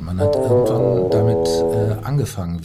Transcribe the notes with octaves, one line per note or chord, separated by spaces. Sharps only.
D3
C3
B2
A2
G2
F#2
E2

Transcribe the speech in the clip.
Man hat irgendwann damit äh, angefangen.